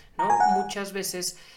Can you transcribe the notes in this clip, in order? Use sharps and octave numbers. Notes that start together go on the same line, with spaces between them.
A#5
G#5
F#5